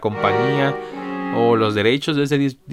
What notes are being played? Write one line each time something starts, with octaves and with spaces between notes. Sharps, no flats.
D#3 G#3 F#4 G4 A#4 D5
F#3 C4 C#4 G#4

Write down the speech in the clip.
compañía, o los derechos de ese